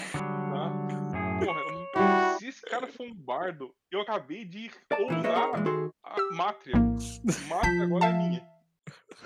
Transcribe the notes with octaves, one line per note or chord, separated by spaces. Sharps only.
D3 F#3 G3
F#2 A2 G#4
C#5
G3 E4 F#4
D5 A5
A#2 E3 E4
A#3 B4 C#5 D#5 E5
G#4 A#4 C#5 D#5 A#5
A#2 E3 G#3
D#3 F#4 G#4 A4 C6
G4 E6
A#1 A2 A#3
F3 A5 G6 B6
E5 F5 A5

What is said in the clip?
Tá? Porra, se esse cara for um bardo, eu acabei de ounar a Mátria. Mátria agora é minha.